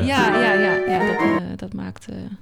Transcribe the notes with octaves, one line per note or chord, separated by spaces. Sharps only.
C#2 D#3 G3 F#4 G5
D5 E5 G5 D6
F#5
G#3 A#4 A#5
E3 D#4 E4 C#5 C6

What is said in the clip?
Ja, ja, ja, ja, dat, eh, dat, maakt, eh,